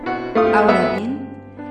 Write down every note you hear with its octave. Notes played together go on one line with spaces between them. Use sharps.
B2 F#4
A3 F4 D#6
B3 E5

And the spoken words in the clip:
Ahora bien,